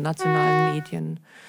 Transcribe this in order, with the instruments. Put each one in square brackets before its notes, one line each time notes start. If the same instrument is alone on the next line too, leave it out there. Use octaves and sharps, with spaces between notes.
[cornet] F#4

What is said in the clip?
nationalen Medien.